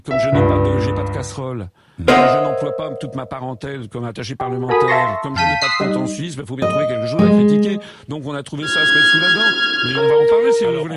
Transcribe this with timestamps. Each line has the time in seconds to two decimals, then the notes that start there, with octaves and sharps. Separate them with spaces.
0.11 E5
0.32 C#2 G2
2.08 A#4 C5 C#5 D#5 E5 F#5
4.40 G4
4.69 F#4 A4 A#4 G#5 B5 D#6
4.88 E5 F5 A5 C6 C#6 A#6
5.36 F5 A5 G6 B6 D#7
5.61 C6 D#6 E6 F#6 B6 C7
5.80 G3 D#4 D#5
6.62 D#5
7.19 G#3
8.67 F6 G#6
9.99 A#4